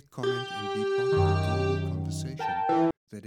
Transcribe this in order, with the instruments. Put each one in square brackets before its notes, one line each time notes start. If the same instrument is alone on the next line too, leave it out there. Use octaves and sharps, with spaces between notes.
[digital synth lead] G4
[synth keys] F#2 D#3
A#4 G5 A5
[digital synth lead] E3